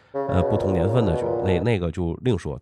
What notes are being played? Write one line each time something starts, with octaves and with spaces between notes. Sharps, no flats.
C#3
C#3
B2
A#2
A#2
A#2
C#3
B2
A#2
B2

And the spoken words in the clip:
呃不同年份的酒，那那个就另说。